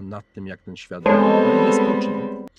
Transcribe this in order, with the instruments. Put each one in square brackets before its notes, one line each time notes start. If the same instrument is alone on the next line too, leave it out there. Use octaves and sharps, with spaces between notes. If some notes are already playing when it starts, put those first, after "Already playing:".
[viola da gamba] G3 B3 C4 [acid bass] G#3 [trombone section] A4 [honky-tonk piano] C5 C#5 A5